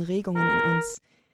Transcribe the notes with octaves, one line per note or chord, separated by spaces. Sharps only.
A#4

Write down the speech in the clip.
Regungen in uns,